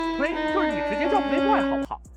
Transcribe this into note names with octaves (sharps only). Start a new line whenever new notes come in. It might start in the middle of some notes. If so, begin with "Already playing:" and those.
Already playing: E4
D#4
D4
C#4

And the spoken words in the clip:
play 就是你直接叫 playboy 好不好？